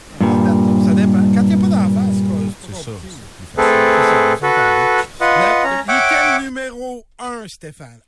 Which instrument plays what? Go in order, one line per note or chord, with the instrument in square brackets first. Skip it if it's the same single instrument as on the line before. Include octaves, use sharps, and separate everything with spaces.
[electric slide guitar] G2 A#2 G3
[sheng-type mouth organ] A3 C4 G#4 A4 B4
F#4 A4 B4
F4 B4 D#5 F#5
C#4 A#5
C#5 E5 F#5 G5 D6